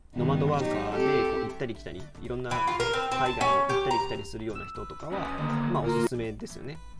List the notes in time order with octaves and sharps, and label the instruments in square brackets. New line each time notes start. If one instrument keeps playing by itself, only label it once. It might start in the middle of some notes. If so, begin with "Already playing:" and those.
[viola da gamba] G2 D#3 B3
F#3 D#4 G4
C4 G4 A4
[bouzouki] E3
F4
A#4
C4
C4
A5
C#4
G4
A#5
[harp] E6
[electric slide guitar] C#4 B4 D#5
[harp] D3 [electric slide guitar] D#3 A#3 B3
[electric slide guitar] A#3 [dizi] F4 [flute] A#4